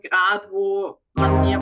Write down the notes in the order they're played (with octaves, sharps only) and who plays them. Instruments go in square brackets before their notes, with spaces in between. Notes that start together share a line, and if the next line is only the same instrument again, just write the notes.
[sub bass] F2 [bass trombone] C3 [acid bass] D#3 [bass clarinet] C4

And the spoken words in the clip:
Grad, wo man mir